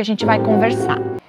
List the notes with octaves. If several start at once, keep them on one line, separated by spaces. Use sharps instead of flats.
A2 G3 C4 A#4
G4
F#4
G4
F#4
G4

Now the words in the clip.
a gente vai conversar,